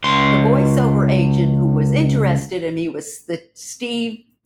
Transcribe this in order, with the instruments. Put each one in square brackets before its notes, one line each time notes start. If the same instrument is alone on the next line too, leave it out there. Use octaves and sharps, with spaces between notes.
[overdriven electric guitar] C#2 C6